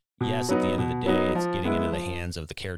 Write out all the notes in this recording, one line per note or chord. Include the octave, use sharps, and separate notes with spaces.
B2
F#3 B3 D#4
B2
F#3 B3 D#4
F3
G#3 B3 E4
F3